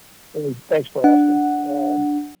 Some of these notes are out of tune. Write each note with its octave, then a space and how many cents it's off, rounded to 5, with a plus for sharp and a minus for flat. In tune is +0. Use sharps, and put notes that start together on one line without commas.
D4 +0 F#5 +0